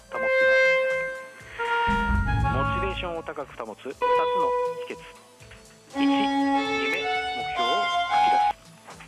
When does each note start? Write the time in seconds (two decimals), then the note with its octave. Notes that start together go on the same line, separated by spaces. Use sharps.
0.11 C5
1.59 A#4
1.87 F#3 G#3
2.08 A#1 F2
2.27 A1 D#2 G#5
2.44 C#4
4.02 B4
5.95 C#4 G#5
6.56 A4
7.02 F#5
7.56 F5 C6
8.08 F#5 G#5